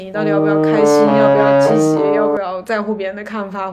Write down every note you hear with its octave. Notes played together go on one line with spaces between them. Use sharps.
D#3
D3
C#3
C#3
D#3
D3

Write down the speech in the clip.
你到底要不要开心？要不要积极？要不要在乎别人的看法？